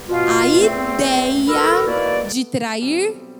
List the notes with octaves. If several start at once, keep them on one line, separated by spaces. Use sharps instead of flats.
B2 F4
E2 A3 C4
D2 E3 A4 A#4 B5 E6
D#3 E3 A#3 E4 F#4 D5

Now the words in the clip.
a ideia de trair